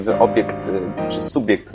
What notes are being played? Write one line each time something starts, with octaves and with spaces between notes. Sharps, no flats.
G#1 G#2 G3 D4 D5 F5
G#2 F3 A#3 D#4 D#5 G5